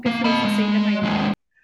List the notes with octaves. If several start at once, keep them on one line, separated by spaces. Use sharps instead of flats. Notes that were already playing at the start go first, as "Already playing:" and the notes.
A#3
D#5 B5
G#3
D#2 G#3